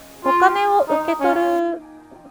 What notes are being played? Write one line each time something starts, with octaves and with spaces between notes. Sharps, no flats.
F4
D#4
C#4